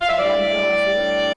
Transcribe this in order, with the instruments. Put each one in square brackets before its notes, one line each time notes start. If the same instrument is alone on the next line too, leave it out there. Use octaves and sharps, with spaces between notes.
[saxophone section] F5
E5
A2 G3 D4 D5
A2 G3 D4